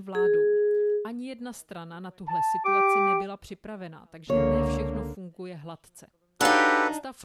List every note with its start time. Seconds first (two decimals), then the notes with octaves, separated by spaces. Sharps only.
0.15 G#4
2.28 A5
2.65 G4 D6
4.30 C#2 D3 A#3 C#5
6.41 D4 D#4 F#4 G4 A4 B4 C#5 F5